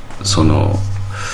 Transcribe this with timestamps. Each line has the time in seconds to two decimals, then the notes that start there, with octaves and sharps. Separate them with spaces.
0.13 G2